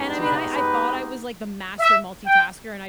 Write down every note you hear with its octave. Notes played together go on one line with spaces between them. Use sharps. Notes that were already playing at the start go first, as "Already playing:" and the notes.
Already playing: G#3 B3 D#4 G4
B4
B4
E5
G5